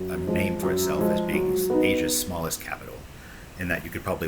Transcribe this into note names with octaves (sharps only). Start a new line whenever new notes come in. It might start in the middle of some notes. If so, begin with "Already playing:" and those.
Already playing: F#2
F3 G#3
F#2
F3 G#3
F#3
B3 D#4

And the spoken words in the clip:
a, name for itself as being Asia's smallest capital, in that you could probably